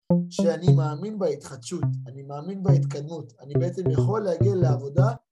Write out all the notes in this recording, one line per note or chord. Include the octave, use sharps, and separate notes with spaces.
F3
G3
C#3
C3
C#3
C3
C3
B2
A#2
C3
B2
C3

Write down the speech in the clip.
שאני מאמין בהתחדשות, אני מאמין בהתקדמות, אני בעצם יכול להגיע לעבודה